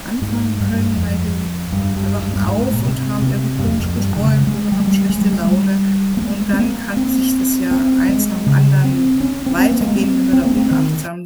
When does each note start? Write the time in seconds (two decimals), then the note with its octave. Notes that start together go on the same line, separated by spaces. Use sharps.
0.22 G#2
0.60 G2
0.97 F2
1.72 G2
1.96 G2
2.22 G2
2.36 G2
2.47 G#2
2.60 G#2
2.73 A#2
2.85 C3
3.22 C3
3.59 G2
3.67 F2
3.80 F2
3.97 G2
4.16 D#3
4.22 C#3
4.47 G#3
4.72 G3
4.80 G#3
4.87 G3
5.09 G#3
5.21 G3
5.33 G#3
5.47 G3
6.17 A#3
6.22 G#3
6.53 C4
6.59 A#3
6.97 C4
7.71 C4
8.09 G#3
8.46 C#3
8.84 C4
9.21 C#4
9.46 C4
9.60 C4
9.71 A#3
9.81 G#3
9.88 A#3
9.96 C4
10.33 C4
10.44 A#3
10.56 C4
10.71 D#3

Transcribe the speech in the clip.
anfangen können, meinetwegen, wir wachen auf und haben irgendwie komisch geträumt oder haben schlechte Laune und dann kann sich das ja eins nach dem anderen weitergehen, wenn wir da unachtsam